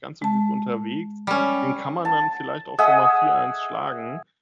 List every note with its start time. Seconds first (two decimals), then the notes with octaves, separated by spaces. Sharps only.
0.22 G#3 A5
1.27 G3 C#4
2.05 A5
2.79 G#4 D#5 E5 F#5